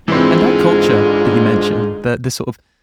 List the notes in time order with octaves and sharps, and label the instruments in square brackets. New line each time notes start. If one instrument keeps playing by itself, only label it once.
[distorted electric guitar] G#2 [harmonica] D3 G#3 [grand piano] E3 C4 [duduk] F4